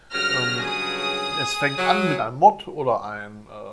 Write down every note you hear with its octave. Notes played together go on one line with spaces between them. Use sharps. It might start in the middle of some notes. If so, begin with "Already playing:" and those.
G2 C#3 F#3 F6 A#6
G#4 D#6
F#3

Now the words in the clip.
ähm, es fängt an mit einem Mord oder einem